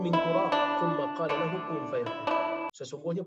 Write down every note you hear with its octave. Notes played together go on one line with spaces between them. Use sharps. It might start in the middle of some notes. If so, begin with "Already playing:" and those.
Already playing: D3 B3 D4
E4
D4
D3 A3 D4
E4
D4
E4